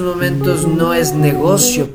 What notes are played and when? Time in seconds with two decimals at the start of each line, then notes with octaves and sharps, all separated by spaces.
0.21 C#3
0.41 G#4
0.61 F3
0.80 B3
1.01 F#4
1.20 D3
1.40 D3
1.60 B3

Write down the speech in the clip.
momentos no es negocio